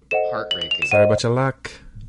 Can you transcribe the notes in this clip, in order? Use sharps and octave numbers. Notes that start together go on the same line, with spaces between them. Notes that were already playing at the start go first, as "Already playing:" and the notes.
A4 C5 D#5 F#5 E7
F#7
F#7
F7
E7
C5 D#5 F#5 D#7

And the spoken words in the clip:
heartbreaking. Sorry about your luck.